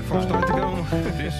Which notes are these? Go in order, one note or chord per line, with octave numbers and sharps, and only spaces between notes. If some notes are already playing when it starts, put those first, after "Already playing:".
Already playing: A2
F#3
F#2 A4
C5
A4
C4
A4
C4
E3